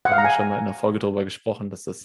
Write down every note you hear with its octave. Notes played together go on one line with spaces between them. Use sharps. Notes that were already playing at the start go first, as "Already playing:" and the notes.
F#5
F5
A#5
G#5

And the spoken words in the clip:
Wir haben ja schon mal in der Folge darüber gesprochen, dass das.